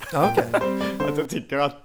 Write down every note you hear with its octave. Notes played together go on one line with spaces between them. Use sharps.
A#2 G5
G3 C4 C5
D5
D3 C5